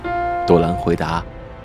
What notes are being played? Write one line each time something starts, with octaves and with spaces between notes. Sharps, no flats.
F4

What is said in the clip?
多兰回答